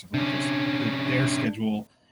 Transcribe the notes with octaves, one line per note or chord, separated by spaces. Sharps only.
C3 C#4 D4